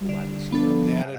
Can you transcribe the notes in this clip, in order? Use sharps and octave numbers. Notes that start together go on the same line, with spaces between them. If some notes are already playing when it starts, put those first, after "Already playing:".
Already playing: G3
D3
F3 B3 D4 A4